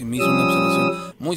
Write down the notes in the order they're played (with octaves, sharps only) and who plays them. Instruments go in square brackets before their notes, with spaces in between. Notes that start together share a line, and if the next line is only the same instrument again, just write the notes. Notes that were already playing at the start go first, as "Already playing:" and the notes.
[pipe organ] F3 G3 C#4 D#6 E6